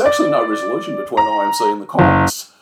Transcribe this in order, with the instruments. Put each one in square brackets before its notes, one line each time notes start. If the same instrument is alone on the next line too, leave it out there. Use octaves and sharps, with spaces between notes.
[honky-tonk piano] D5
A#5
F#1